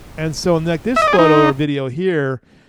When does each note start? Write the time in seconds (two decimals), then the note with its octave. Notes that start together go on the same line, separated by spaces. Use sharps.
0.96 E5
1.02 D#5
1.07 D5
1.13 G#4
1.19 D#4